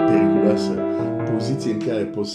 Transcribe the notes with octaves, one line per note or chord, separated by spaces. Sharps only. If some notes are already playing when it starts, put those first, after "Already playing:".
Already playing: E3 E4 G4
G2
G3
G2
G3 E4
A#2
A#2
G3
E3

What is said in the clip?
periculoase poziții în care poți